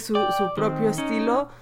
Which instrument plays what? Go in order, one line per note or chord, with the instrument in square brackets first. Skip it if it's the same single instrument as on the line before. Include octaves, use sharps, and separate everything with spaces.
[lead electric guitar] D5 [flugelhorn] G5
[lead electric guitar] D#3 [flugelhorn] C4
[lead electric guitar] C#4 [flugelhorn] D#4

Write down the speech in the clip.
su, su, propio estilo,